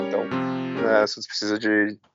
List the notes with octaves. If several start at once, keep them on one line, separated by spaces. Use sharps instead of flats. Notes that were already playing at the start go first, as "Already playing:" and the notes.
Already playing: G3 C#4 G4 A#4 C#5
C3 F3 C4 F4
G#3 C#4 G4 A#4